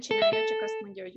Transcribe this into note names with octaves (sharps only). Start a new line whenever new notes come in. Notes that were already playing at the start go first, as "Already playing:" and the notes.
A4
E5
A4